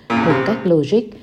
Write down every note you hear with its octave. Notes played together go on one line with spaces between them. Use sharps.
A#2
E2
C#3
C3